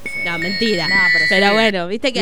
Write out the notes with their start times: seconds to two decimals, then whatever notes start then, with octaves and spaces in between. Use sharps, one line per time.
0.06 C#7
0.42 A#6
0.66 A#6
0.88 B6
1.04 A6
1.37 C#7